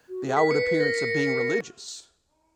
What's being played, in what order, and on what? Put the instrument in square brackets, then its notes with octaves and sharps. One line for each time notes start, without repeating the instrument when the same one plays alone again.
[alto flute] F#4
G#4
[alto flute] A#4 [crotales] B6
[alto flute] B4 [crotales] C#7
[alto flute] B4 [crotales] B6
[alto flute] A#4 [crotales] A#6
[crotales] C#7
C#7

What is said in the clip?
the outward appearance of being religious.